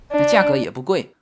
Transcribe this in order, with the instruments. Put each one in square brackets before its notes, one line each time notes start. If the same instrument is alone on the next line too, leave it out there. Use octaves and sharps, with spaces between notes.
[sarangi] D4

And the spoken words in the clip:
那价格也不贵。